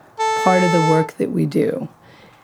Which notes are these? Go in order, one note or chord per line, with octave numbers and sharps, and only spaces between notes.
A4